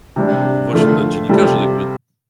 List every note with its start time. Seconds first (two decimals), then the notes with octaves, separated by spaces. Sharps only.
0.16 C3 G3 D4
0.73 F2 D3 A3 F4
1.29 C3 G3 F4 A4